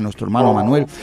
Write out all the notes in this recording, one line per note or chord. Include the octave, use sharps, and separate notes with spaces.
C3
B2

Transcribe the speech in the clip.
nuestro hermano Manuel